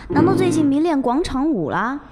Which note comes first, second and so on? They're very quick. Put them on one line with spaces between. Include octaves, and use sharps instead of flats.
F3 C#3 E3 A#2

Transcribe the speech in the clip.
难道最近迷恋广场舞了？